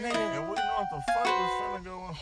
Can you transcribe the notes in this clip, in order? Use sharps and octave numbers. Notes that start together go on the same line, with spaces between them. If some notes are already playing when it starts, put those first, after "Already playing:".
E4 D#5
F#5 G5
F5 G#5
F#4 B4 C5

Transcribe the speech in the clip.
niggas- And we know what the fuck was finna go on.